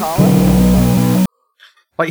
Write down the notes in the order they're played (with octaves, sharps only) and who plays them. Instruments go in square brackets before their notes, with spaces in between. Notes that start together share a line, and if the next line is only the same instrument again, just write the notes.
[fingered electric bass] B2 D3 F#3
B1
B2
B2
B2